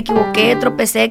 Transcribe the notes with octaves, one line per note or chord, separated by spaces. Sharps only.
G#4
G3 G4
G4
D3
G4
D3